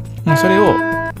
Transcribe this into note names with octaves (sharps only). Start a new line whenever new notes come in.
E4